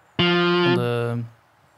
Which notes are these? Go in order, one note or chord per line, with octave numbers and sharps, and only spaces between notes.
F3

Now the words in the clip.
van de,